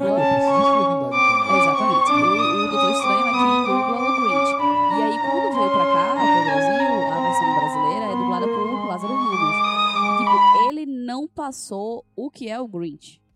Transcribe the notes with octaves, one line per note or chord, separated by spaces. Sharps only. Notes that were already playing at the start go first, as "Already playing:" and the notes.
Already playing: C#4
A5
C#6
C4 D6
C#4 D6
C4 C#6
D4 D6
D#6
C#4 D#6
C4 D6
B3 D#6
C4 D6
C4 D6
C#4
D4 B5
D4 A#5
C#4
C#4 C6
D4 A#5
C#4 G#5
A#5
C4 A#5
C4
B5
B3 C6
A#3
G#3
G#3 C#6
G#3 D6
D#6
G#3 D6
B5